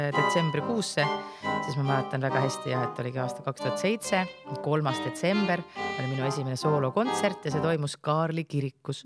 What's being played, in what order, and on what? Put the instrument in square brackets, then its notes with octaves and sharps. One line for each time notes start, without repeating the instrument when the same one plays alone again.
[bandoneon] B2 G3 C4 F4 G#4 [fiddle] B5
[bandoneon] G#2 D#3 G3 C4
[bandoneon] D3 G#3 D4 G4 [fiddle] C6
[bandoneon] G2 D#3 G#3 C4 [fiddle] B5
[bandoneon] D3 G#3 C4 G4 [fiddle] G5
[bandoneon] B2 G3 C4 D#4 G4 [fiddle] D#5
[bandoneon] D#3 B3 F4 G#4
B2 G3 B3
[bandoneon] D3 G#3 D4 [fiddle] D5
[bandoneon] D2 D3 G3 [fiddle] C5
[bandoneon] C3 G3 D4
[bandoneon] G2 D3 G3 [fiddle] D#4
[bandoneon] D#2 D3 G3 D4 G4 [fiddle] F4
[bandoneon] F2 D3 G#3 B3 [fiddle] G4
[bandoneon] C3 F3 C4 F4 G#4
G#2 D#3 G3 C4 F4
[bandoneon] G#2 F3 B3 D#4 G4 [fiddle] G#4
[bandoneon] F2 D3 G3 C4